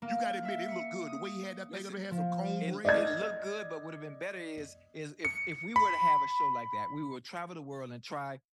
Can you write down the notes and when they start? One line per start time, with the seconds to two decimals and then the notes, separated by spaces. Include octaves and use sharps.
0.02 A#3
0.45 E5
0.68 C#7
1.07 D#6
2.11 F3
2.85 D5 D#5 G#6
5.25 C#7
5.76 B5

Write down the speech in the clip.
You got to admit it looked good. The way he had that thing Listen, up had some comb it, braids. it looked good, but would have been better is is if if we were to have a show like that, we would travel the world and try